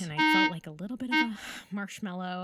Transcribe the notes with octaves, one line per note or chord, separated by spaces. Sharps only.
D#4
D#4